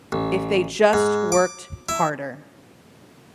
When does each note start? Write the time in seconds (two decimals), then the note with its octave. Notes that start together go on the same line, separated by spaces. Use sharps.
0.12 A1
0.93 G#2
1.32 D6
1.89 E4